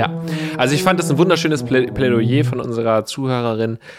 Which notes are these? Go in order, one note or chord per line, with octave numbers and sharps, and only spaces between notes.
E3
D#3
D#3
F#3
E3
B2
A#2
B2
G#2
B2